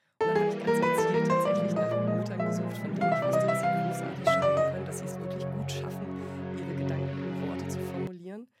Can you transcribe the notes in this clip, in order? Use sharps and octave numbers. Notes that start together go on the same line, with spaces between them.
E3 G3 A#3 A4
G#4
A#4
B4
A4
A#4
C5
A#2 F3 G#3 D5
D#5
D5
D#5
E5
C3 E3 G3
F5
E5
D5
D#5
E5
F5
F#2 C#3 F#3
E5
D5
D#5